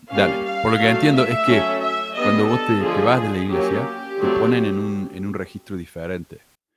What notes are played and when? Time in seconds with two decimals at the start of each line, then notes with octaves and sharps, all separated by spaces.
0.12 G3 A#3 C#4 F5
0.45 F5
0.80 F#3 A3 D4
1.14 E5
1.47 F#3 A3 C#4
1.82 E5
2.15 G3 B3 D4 D#5
2.49 A4
2.83 D3 F3 G#3 G#4
3.51 F#3 A#3 C#4 G4
4.19 D3 F#3 A3 C4